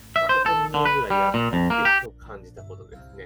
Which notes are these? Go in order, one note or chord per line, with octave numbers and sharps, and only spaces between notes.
E5
C5
A4
D3
B4
G3
A#2
F2
A#3
G4